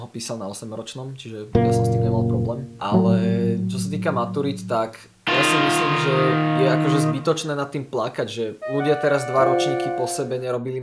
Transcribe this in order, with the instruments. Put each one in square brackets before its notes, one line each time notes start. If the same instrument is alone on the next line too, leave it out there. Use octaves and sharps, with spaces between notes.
[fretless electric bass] F#1 A#2 A#3
[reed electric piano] A2 F#3
[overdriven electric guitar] D#3 F4
[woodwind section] D#5
D5 F#5
[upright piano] F4 C5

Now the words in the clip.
ho písal na 8 ročnom, čiže ja som s tým nemal problém. Ale čo sa týka maturit, tak ja si myslím, že je akože zbytočné nad tým plakať, že ľudia teraz dva ročníky po sebe nerobili